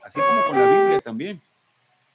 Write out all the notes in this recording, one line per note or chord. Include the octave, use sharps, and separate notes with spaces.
C#5
G4